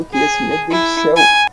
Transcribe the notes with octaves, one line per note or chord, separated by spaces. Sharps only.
G#4
E4
G#5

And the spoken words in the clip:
o que. Assim, meu Deus do céu,